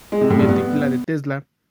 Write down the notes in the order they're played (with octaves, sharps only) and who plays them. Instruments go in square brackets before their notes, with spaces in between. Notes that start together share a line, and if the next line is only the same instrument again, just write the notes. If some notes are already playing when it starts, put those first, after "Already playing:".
[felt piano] G#3
C3
A2
G2
B3